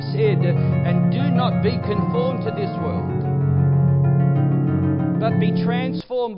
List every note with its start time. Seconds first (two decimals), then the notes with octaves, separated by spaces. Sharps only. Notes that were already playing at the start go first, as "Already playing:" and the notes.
Already playing: A2 C#3 A4
0.09 F3
0.24 A#2 A#4
0.40 F#3 C#5
0.56 F#2 D#5
0.71 F3 C#5
0.87 A#2 D#5
1.03 F3
1.19 A#2 F5
1.35 F#3 D#5
1.51 F#2 C#5
1.67 F3
1.82 F2 C5
1.96 D#3 F#3 C5
2.14 A#2 C#5
2.29 F#3 D#5
2.45 A2 F5
2.56 C#5
2.61 F3 C5
2.77 F#2 C#5
2.93 C#3 F#3
3.09 A2 F#4
3.24 F#3 F#4
3.41 F#2
3.56 C#3 F3
3.72 F#2
3.88 F3
4.04 A2 F4
4.19 F3 C#4
4.35 A2 D#4
4.51 F#3 C#4
4.67 F#2 D#4
4.82 C#3 F3 D#4
4.99 A2 D#4
5.14 F3
5.30 A2 A4